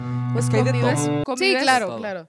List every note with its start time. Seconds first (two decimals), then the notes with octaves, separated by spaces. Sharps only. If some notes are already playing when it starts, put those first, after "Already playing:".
Already playing: B2
0.89 D3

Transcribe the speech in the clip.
pues que de convives, Sí, convives, claro, claro.